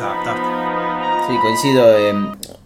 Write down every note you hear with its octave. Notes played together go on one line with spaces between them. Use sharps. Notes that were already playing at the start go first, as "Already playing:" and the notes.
Already playing: F3 B3 D#4
B5
A#5
B5
A#5
D#5